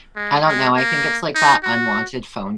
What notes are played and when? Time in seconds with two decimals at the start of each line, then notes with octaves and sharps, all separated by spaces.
0.16 G#3
0.47 G#3
0.76 A#3
1.35 D#4
1.63 F#4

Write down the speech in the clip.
I don't know. I think it's like that unwanted phone